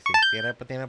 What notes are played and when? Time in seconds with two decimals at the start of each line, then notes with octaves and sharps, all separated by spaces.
0.06 C#6
0.14 A5
0.23 G6